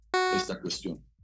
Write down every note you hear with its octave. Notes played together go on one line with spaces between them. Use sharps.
F#4